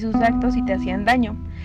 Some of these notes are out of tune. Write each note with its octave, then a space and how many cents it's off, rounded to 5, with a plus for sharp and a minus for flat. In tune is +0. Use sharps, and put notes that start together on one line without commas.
B3 +20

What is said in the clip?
sus actos y te hacían daño.